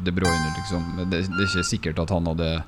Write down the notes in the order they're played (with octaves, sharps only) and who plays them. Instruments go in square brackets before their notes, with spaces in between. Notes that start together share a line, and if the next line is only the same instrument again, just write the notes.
[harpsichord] G5 C6
[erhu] F6